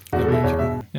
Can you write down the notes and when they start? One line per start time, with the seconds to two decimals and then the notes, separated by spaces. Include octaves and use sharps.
0.13 E2 F#4
0.24 A4
0.28 B2 E5
0.43 E2 C#5
0.59 B2 E5